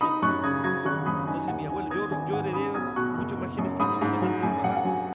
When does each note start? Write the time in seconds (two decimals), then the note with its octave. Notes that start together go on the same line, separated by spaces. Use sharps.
0.01 D#4 B5 D#6
0.22 F#2 C#6 F#6
0.43 C#3 D#6 G#6
0.64 F#3 D#6 G#6
0.85 G#1 C#6 F#6
1.06 F#2 B5 D#6
1.27 D#4 G#5
1.48 D#2 F#5
1.70 D#3 G#5
1.90 B3 D#6 G#6
2.11 G#1 G#5
2.32 G#2 F#5
2.53 C#4 B5 D#6
2.74 B1 D#6 G#6
2.96 B2 C#6 F#6
3.17 F#1
3.38 F#1
3.59 F#2
3.80 G#2 B5 D#6
4.01 G#2
4.22 F#3
4.43 F#2 G#5
4.64 F#2 F#5
4.76 F#5
4.85 F#3 G#5